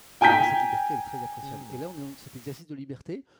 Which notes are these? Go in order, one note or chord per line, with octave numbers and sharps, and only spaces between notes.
G5 G#5 A#5 G6 B6